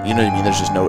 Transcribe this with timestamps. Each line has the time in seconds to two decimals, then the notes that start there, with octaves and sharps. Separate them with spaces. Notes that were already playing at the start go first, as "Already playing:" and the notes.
Already playing: G2 F5
0.11 G#5
0.19 G5
0.34 G#1
0.47 G#5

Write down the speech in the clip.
you know what I mean? There's just no,